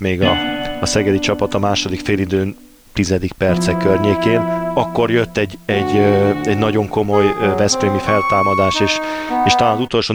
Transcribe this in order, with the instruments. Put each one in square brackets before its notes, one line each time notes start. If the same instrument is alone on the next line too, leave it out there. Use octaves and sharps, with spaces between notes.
[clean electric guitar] B3 D4 F#5
[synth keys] F3 B3 [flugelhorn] E4
[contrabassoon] D2 [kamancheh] F#4
[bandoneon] G#4
F#3
C4
C#6
D#4
B3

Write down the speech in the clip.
még a, a szegedi csapat a második félidőn tizedik percek környékén, akkor jött egy, egy, egy nagyon komoly Veszprémi feltámadás, és, és talán az utolsó